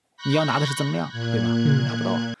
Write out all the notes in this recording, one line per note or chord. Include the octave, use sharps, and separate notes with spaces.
B5 C#6 F#6 G6 A#6 B6
A#2 F#6 G#6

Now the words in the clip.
你要拿的是增量，对吧？嗯拿不到。